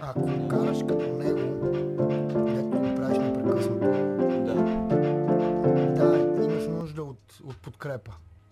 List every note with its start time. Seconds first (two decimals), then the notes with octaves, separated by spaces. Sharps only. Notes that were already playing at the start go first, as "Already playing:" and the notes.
0.15 D3 F3 C4 G4
0.51 D3 A3 C4 F4 A4
0.88 F3 D4 A4 D5
1.24 G3 D4 F4 A4
1.61 D3 G3 F4 C5
1.98 D3 A3 F4 C5
2.35 A3 F4 D5
2.72 G3 C4 G4 D5
3.08 A3 C4 G4 D5
3.44 A2 G3 F4 D5
3.81 G3 D4 G4 C5
4.17 F3 C4 G4 C5
4.54 F3 A3 F4
4.90 D3 F3 D4 A4
5.27 F3 A3 D4 A4 C5
5.64 D3 F3 C4 A4 C5
6.01 F3 D4 F4 A4 D5
6.37 A3 D4 A4